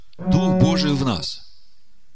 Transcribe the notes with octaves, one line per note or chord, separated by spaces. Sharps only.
F#3